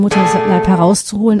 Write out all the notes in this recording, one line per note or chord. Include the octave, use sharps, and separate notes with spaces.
B2 A3 G#4 D5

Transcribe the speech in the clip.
Mutterleib herauszuholen,